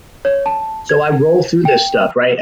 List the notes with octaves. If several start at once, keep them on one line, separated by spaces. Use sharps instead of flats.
C#5
A5
G#6
G5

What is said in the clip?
So I roll through this stuff, right?